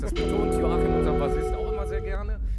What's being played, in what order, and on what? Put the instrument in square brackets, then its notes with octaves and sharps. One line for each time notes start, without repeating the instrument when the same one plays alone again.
[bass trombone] E2 [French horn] F#4 [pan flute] A4